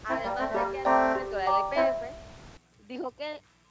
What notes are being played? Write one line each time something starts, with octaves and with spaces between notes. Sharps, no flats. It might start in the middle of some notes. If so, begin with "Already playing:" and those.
C4 E4
G3 A#3 D5 G5
A3 C4
A3
G3 A#3 G4
A3 C4 D5 G5 A#5 D6
G4
D5 G5 A#5 D6
C4 E4 E5